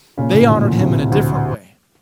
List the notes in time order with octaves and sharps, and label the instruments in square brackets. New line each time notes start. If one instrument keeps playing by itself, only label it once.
[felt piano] A#2 [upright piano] C#3
[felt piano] A2
[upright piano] D2 [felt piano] A#2
[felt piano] A#2
[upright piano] D2 [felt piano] C3
[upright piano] D2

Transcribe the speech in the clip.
they honored him in a different way.